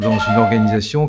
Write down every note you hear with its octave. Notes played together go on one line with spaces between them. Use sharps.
D#5
A5
F6
F5